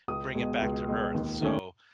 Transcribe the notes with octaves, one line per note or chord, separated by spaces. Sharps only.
C#2 D#6
B2 G#3
C#2
B2 G#3
D#2
D#3 A3 C#4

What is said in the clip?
bring it back to Earth. So